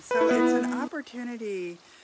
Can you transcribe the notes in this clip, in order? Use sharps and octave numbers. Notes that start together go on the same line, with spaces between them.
B4
E4
B3